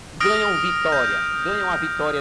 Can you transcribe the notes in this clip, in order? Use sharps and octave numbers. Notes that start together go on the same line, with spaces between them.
D#6 F6 A#6 D7
G6